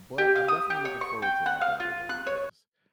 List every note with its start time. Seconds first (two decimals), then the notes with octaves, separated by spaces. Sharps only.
0.18 G4
0.36 F5
0.48 D#6
0.70 G4
0.85 C#5
1.01 C#6
1.22 G5
1.46 F#5
1.61 F5
1.80 F4
2.09 F#6
2.27 C#5